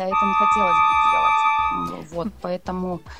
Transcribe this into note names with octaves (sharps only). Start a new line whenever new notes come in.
A5 D6 D#6